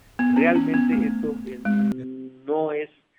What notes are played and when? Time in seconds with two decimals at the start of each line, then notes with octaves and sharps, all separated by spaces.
0.19 B3
0.36 C#4
0.55 C#4
0.74 B3
0.93 A3
1.65 G#3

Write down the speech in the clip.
Realmente eso eh, no es